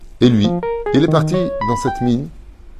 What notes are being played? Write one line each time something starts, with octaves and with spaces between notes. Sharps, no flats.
A3
F3
A#4
G#4
D#3
C#5
B5
G5